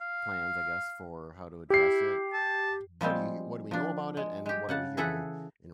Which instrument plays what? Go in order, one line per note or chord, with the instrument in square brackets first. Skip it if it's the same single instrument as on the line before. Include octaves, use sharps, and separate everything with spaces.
[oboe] F5
[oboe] E4 [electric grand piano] G4 C7
[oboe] A5
[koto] F3 G3 G#3 C4
F3 D4
G#3
G#3 G4
C#3 F#5 A5
E3 G#4 A4 E5 F#5